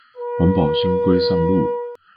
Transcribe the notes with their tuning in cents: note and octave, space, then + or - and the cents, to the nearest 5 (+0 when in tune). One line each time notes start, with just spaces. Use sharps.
B4 -40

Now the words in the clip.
环保新规上路，